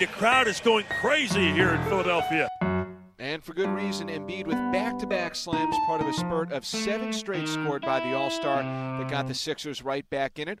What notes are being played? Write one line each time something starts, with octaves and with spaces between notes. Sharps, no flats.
A#6
A#6
F#2
E1
A4
F#5
F#2
G2
B3
D#5
D#4
A5
D#4
F3
A3
D#3
E4
C3